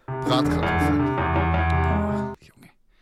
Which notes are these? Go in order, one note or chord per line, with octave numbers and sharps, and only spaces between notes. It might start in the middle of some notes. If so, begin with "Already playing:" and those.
C3
D3
E1
E2
D3
C3
E2
E2
E2
C3
G#3
C3